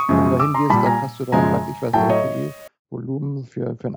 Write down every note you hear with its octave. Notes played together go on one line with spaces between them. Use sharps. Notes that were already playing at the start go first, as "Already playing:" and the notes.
Already playing: C#6 D#6
F#2 C#3 F3 G#3
D6 E6
A#5 C6
A#2 G3 A5 B5
G#5 A#5
F#2 C#3 F3 G#3 G#5 A#5
A2 F#3 G5 A5
C#5 D#5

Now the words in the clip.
wenn du da hingehst, da kannst du dann, weiß ich was, LTE-Volumen für, für ein